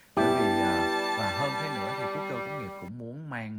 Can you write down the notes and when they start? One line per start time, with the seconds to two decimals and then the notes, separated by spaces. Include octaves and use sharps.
0.17 G3 B3 E4 G4 A5